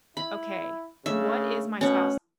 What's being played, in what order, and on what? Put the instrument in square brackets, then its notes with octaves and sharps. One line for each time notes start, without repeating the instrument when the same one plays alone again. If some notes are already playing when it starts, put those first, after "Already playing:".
[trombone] E4 [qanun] B5
[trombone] C#3 [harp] A3 D4 [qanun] E5
[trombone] B2 [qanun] C#4 F#5